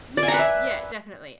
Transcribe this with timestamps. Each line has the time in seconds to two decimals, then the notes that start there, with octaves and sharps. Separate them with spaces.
0.17 D5
0.23 G#5
0.28 A#5
0.34 B4
0.39 E5